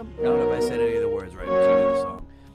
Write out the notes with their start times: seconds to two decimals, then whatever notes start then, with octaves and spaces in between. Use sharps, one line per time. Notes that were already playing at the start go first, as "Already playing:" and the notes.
0.18 D#3 F#3 B3 A#4
1.45 F#3 A#3 C#4 C#5